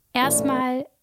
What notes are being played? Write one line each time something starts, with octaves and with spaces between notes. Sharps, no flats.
A2 E3 A3 C#4 D5